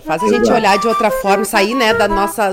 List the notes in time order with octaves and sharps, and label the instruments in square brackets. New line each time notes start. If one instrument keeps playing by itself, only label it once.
[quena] D#4
B5
G#4
A4
D6
D6
C5
G4
E4
C#6
A#4
E4